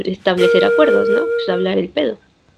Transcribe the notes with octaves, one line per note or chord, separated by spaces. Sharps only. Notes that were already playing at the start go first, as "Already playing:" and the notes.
A#4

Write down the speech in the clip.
establecer acuerdos, ¿no? Pues hablar el pedo.